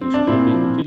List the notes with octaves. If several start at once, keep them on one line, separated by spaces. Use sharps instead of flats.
C4
D4
A#2 C4 E4
F3